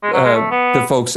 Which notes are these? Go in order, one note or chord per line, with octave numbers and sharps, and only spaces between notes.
G#3
F#3
G#3
A3
B3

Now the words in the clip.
uh, the folks